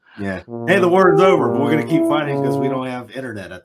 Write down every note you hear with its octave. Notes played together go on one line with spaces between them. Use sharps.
A#2
G4
A#2
E4
C#3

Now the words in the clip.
Yeah. Hey, the war's over, but we're gonna keep fighting because we don't have internet at